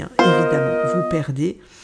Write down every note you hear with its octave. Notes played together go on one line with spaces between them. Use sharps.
B3 F4 A#4 C5 D#5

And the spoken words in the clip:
Hein. Évidemment, vous perdez